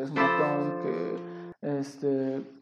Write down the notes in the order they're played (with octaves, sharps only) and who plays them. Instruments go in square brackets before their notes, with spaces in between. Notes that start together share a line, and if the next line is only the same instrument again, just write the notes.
[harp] F3 A4 C5 B5 D6 E6